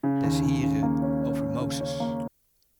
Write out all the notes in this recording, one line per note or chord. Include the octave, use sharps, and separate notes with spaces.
C#3
D#2
C#3
C#3
A#3
C#4
C#4
C#4
C#3
C#4
A#3